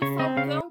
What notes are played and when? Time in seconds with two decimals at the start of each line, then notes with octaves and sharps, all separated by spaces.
0.02 C#3 C#5
0.19 C4 D#5
0.37 C#3 F5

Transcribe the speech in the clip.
o Falcão,